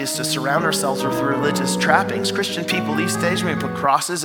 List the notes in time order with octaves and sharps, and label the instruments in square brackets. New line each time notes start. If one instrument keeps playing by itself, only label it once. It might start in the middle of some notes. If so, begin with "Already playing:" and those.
Already playing: [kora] D#4
[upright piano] D#3
G#3
[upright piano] G3 [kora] C#4
[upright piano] B3
[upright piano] B2 [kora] D#4
[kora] E4
[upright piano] D4
[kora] A4
[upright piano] F#3 [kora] G#4
[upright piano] B3
G#2
G3
B3
D#4
[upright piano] A2 [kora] F#4
[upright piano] A2 [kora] G4
[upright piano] F2 [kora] G#4
[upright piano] F2 [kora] G#4
[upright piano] B3 [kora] F#4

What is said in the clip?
is to surround ourselves with religious trappings. Christian people these days, we put crosses